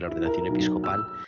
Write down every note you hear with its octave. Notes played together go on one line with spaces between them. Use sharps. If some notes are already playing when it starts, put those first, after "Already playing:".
E4
A#4
B1
E6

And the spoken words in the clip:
la ordenación episcopal